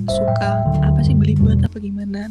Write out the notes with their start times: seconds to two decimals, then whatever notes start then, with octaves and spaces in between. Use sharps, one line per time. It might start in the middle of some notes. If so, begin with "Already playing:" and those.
Already playing: A2 G3
0.08 C5 E5
0.28 A2 F#3 E5 G5
0.66 D2 D3 F#3
1.02 F#2 D3 G3
1.41 E2 B2 G3